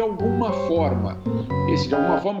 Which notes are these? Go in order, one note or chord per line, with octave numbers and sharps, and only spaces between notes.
G2 F#3 G4
G3 C5 C#5
F#2
A2 A#3 C4
F#2 C#3 B4 B5
C#4 G#4 D#5 F5 G5